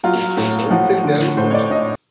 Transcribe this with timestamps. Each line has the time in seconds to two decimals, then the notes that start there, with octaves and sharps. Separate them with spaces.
0.04 F#3 F4
0.37 A2
0.71 F3 F#4
1.04 D3
1.37 A2 C5
1.51 C#5
1.54 D5
1.71 A2 D#5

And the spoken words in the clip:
Se empezó a incendiar mi colchón,